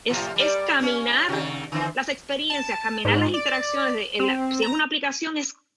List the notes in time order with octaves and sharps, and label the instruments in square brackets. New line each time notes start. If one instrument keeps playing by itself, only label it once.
[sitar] A2 C3 F3
G3 A#4 D5
A#3 C#4
C3 D#3
D3 E3 C4
[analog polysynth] A5
G#2
D5
C4
A#5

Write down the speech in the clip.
Es, es caminar las experiencias, caminar las interacciones. De, si es una aplicación, es